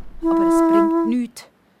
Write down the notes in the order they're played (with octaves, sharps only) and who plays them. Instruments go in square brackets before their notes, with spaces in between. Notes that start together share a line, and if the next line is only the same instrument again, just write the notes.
[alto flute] E4